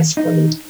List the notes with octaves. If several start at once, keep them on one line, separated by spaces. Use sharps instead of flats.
D#4